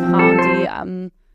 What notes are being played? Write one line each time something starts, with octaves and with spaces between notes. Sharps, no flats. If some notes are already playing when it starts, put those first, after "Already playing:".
Already playing: F3 C4
A4
C5